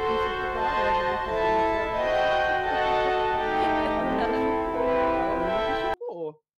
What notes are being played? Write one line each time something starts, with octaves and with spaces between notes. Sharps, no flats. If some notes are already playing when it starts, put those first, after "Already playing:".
Already playing: F#4 A4 C5
F#4 C5 D#5 A5
E4 A4 E5 A5
F#4 C5 D#5 G5
F#4 A4 D#5 F#5 A5
A3 D#4 G4 D#5 G5
C4 E4 A4
C4 E4 G4 B4
E4 A4 E5 G5